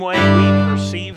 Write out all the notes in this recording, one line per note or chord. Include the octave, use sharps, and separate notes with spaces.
G2 D3 G3 D4 E4 G4